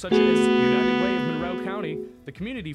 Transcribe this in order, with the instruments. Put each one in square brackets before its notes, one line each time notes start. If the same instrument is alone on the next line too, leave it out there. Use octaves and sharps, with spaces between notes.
[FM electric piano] A3 F#4 G#4 [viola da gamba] B3